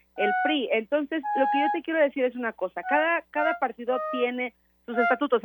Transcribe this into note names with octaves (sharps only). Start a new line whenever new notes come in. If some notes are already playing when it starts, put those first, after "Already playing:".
F#5
G#5
F#5
F5
D#5
F5